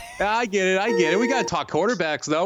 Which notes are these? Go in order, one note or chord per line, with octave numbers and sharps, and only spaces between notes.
F4 A#4 A#5